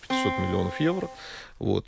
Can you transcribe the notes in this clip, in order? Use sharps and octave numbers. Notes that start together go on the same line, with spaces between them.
C4